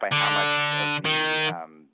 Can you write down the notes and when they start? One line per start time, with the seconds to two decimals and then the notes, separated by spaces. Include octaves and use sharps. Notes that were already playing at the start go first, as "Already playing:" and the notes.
0.12 D3
1.05 D#3